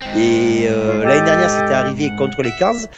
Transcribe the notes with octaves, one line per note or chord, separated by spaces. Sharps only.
G#2 C4
F4 C#5
G4 A4 D#5
F#5
E5